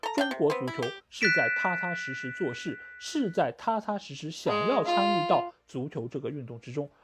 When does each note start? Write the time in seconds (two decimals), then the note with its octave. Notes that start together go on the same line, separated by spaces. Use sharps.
0.03 A4 A#5
0.18 D4 F5 G5
0.31 C3
0.50 B3 C4
0.68 E4
0.82 G4
1.21 F#6 A6 B6 D7 E7
4.47 G#3
4.85 F4